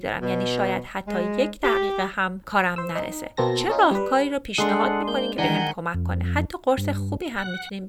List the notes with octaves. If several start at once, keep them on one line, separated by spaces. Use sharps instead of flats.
B2
G#3
G4
C5 E6
D#4
B2 A#3 C4 A5 A#6
C#4 D#4 F4
G3 B4
G#3 D4 A4 F#5 C6 D#6
A#3 G6
D#3 E3 D4 F#5 G#5 G6
F2
G2
F#5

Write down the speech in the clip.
دارم یعنی شاید حتی یک دقیقه هم کارم نرسه چه راهکاری رو پیشنهاد می‌کنین که بهم به کمک کنه؟ حتی قرص خوبی هم می‌تونیم